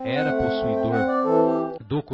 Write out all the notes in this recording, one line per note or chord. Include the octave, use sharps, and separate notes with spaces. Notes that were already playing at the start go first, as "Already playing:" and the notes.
Already playing: C4
F#5
A3
F#5
C4
G5
C4 F#5
D5
E3 A4
G4